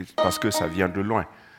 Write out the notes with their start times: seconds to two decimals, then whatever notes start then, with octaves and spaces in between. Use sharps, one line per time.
0.18 D#4 D#5
0.54 D#4